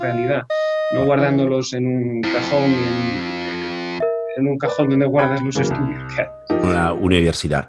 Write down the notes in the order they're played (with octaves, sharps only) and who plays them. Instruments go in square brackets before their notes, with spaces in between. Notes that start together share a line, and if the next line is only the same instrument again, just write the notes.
[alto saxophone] F4
D#5
E3
[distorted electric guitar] F2 F3 [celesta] E4
[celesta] A#4 E5
[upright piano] B4 D5
G5 B5 F#6 G#6
C#3 E3 F#3 A#3
C2
D#5
F3 D#4 G4 A#4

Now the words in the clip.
realidad, no guardándolos en un cajón, en, en un cajón donde guardas los estudios. Una universidad,